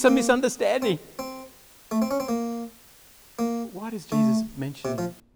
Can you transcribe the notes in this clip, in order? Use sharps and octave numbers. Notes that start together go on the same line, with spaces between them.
A#3
C4
C4
A3
C4
C#4
C4
A#3
A#3
A3
C3
F3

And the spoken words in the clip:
some misunderstanding. Why does Jesus mention